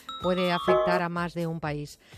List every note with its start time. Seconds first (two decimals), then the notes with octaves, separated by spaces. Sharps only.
0.09 E6
0.24 D#6
0.38 D6
0.53 C#6
0.67 F#4 A#4 D#5 G#5 C6